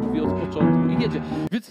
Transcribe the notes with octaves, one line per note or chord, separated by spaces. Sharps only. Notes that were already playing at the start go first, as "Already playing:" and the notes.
Already playing: C2 B2 A3
F#2
E3 B3
D#2
D#3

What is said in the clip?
mówi od początku i jedzie. Więc